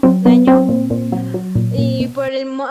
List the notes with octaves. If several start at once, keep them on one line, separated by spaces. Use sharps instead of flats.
F#3 C4
F#3 B3
F#3 C4
A#2
A#2
F#3
F#3
A#2
A#2
B2